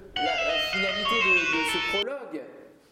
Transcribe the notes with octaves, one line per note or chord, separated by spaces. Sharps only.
F#5
F5
E5
D#5
F5
D#5
C#5
C5
B4
A#4
A4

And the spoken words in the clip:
la, finalité de, ce prologue,